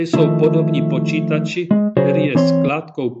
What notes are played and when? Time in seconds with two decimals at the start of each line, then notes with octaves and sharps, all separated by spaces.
0.13 D#3 F3 A3 E4
1.71 G#3
1.97 C#3 F#3 F#4 G#4 C5 C#5
2.35 E3 C4 C#5 C6